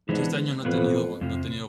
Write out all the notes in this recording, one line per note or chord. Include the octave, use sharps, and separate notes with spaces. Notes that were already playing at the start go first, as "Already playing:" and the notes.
G#2 E3 G#3 B3 D4
F2 A2 E3 B3 F4 B4
F2 C3 F3